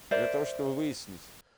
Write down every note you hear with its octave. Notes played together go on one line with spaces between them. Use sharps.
A#4 C5 D5 E5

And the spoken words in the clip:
для того, чтобы выяснить,